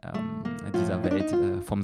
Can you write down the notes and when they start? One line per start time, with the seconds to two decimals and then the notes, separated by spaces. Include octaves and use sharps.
0.14 A3
0.45 A#3
0.74 A2 F3 F4
1.04 D#4
1.11 D4
1.20 D#4
1.33 F4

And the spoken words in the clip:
ähm, dieser Welt äh, vom